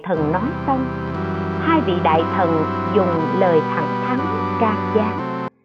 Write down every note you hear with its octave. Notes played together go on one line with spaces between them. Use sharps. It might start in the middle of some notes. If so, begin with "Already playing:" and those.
E2 C3 G3
F#2 E3 G3
G2 F#3 C4 E4
B2 G3 B3
G2 F#3 B3 D4
C3 F#3 A3 C4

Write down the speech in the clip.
thần nói xong, hai vị đại thần dùng lời thẳng thắn can gián.